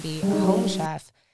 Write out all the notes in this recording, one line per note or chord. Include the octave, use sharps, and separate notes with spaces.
G3
G#3
D#4
G3
F#3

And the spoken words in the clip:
be a home chef